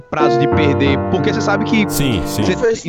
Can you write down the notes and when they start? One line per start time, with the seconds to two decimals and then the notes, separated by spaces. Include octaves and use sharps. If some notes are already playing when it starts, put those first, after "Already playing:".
0.20 A#3 F4
0.52 G2
0.86 G2
1.18 D3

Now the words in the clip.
prazo de perder. Porque você sabe que Sim, sim. isso